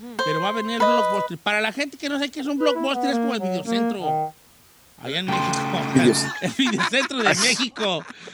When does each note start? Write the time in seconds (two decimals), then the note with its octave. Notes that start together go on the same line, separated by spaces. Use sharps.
0.19 C5
0.80 B4 D#5
2.59 B4
2.75 E4
2.91 B3
3.12 A#3
3.39 F#3
3.66 A#3
4.01 D#3
5.28 C#3 A3 G5 C6